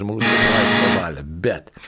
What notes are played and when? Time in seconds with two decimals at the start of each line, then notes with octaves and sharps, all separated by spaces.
0.21 A#2 G#3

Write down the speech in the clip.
žmogus turi laisvą valią, bet